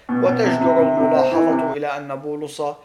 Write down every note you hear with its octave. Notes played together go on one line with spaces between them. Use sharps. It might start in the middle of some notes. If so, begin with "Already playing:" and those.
B2
B2
C3
C3
C3
C3
C4
E3
C3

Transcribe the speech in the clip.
وتجدر الملاحظة إلى أن بولس